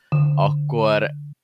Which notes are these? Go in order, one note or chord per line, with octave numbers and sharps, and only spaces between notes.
D3